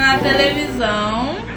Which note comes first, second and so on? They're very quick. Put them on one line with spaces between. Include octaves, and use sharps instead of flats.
F#4 D4 B3 G4 D#4